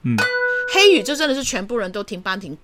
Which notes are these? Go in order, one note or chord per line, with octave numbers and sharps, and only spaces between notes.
B4 F#6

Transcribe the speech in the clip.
嗯，黑雨就真的是全部人都停班停。